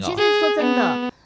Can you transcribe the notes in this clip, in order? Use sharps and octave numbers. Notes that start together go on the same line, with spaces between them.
G#4
B3